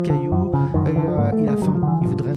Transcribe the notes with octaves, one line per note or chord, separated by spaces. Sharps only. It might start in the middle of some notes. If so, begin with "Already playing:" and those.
Already playing: F3
D3
F#2
C#3
F#2 D#3
D3
D3 E3
F3
G#2 A#3
A3
G#3
G2 F#3
F3
D3 E3
G2 F3